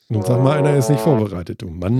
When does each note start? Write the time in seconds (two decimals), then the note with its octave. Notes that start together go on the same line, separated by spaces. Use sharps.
0.16 F#2 F#3
0.75 A2 A3